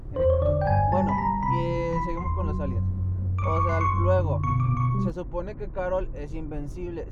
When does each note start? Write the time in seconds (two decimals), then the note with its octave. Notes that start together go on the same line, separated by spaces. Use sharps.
0.16 E2 C5
0.30 C#5
0.42 D3 D5
0.61 G5
0.67 G2 G#5
0.92 G3 A5
1.09 B5
1.17 G3 A#5
1.43 C3 B5
1.68 E3
1.93 E3 B5
2.17 E2 C6
2.42 F#3
2.68 F#2
2.93 F#2
3.18 F#2
3.38 D6
3.43 F#2 C#6
3.56 C#6
3.68 F#2 C6
3.81 C#6
3.94 F#2
4.18 D3
4.44 B2 C#6
4.60 D6
4.69 B2
4.77 C#6
4.94 G3